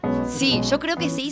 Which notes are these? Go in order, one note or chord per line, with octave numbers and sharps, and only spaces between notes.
B1 B2 G#3 B3 C#4
B1 B2 G#3 C#4
E3 B3 C#4